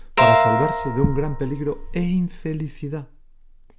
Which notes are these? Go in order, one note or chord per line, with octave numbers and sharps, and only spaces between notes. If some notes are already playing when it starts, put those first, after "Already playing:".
A#4 C5 E5 F5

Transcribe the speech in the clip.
para salvarse de un gran peligro e infelicidad.